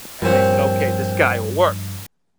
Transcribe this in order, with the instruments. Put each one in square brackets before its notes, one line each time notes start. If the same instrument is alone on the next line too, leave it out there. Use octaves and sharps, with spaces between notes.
[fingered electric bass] G2 [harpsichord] A#2 C4 [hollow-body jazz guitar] F3 G4 C#5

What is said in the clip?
and they said, "Okay, this guy will work."